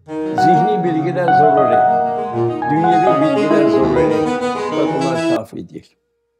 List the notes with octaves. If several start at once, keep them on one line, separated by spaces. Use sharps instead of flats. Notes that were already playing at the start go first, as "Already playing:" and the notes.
D#3
F#3
F#3 F#5
A#3
F#3
C#3
C#3
C#3
F#3 F#5
D#4 E5
G#4 D#5
F#3 F#5
A#3
A#3
G#3
A#2
D#4
A#2 G#5
G#3
F#5
G#4
C#3 D#5
C#4
G#3
G#3 E4
G#3
G#4
D#2
D#3 B4
D#3
B3
B3
G#3
D#3
E3
E4
E4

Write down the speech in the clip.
Zihni bilgiler zaruri. Dünyevi bilgiler zaruri. Fakat onlar kafi değil.